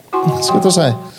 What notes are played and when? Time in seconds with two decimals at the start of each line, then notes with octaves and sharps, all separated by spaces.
0.13 E4 F#4 F#5 G#5 C6 C#6
0.28 D#5 G#5
0.48 F3 G3 G4 G5 C6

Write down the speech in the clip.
Skal jeg ta si.